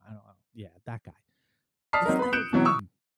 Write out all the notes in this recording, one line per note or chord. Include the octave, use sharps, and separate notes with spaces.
D5 A5 D#6 F6 B6 C7
F#3 C4 D#4 A#4
B4 B5
F#6 G6 C#7 D7 E7
B2 E3 F#3
C#6 D#6 E6